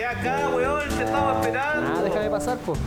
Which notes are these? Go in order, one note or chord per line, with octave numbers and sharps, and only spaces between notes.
E2
A2
E2
D3